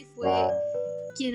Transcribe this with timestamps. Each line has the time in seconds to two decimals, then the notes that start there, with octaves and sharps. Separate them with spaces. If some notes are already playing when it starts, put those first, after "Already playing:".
0.23 F#2 F#3 D5
0.49 D5
0.74 B4